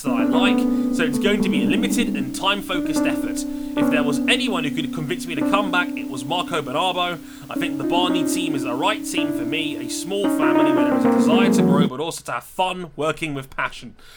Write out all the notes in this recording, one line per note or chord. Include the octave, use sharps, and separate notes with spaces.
B3 C#4
C4 D4
B3 C#4
A3 B3
A3 B3
G#3 A#3
G3 A3
C4 D4
C#4 D#4
D4
D#4
C4 D4
D4
B3 C#4
D#4
C4 D4
C#4 D#4
D#4 F4
C4 D4
C#4 D#4
D4 E4
C#4 D#4
D#4 F4
D#4
D4 E4
C4 D4
A#3 C4
A#3 C4
A3 B3
G#3 A#3
F#3 G#3
E3 F#3
F3 G3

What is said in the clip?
that I like, so it's going to be a limited and time focused effort. If there was anyone who could convince me to come back, it was Marco Barnabò. I think the Barni team is the right team for me, a small family where there is a desire to grow but also to have fun working with passion.